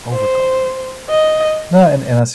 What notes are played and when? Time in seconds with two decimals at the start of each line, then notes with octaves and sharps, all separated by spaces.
0.12 C5
1.10 D#5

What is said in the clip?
overkomen. Nou, en, en als